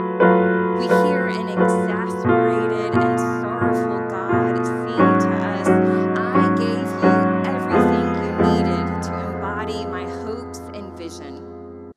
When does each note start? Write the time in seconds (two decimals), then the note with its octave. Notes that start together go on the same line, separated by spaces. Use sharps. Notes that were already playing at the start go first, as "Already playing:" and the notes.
Already playing: F#3 A3 F4 B4
0.20 F#3 A3 F4 B4
0.89 F#3 A3 F4 B4
1.57 F#3 A3 F4 B4
2.24 B2 A3 F4
2.93 B2 A3 F4
3.61 B2 A3 F4
4.29 B2 A3 F4
4.98 G#2 F#3 C#4 F#4
5.66 G#2 F#3 C#4 F#4
6.34 G#2 F#3 C#4 F#4
7.02 G#2 F#3 C#4 F#4
7.70 F2 F3 G#3 B3
8.38 F2 F3 G#3 B3